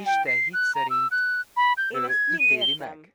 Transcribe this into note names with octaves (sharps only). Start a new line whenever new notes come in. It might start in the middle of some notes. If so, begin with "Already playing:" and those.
G5
C7
F#6
A#5
E6
F#6
B5
G6
E6
G#6
D#7
G7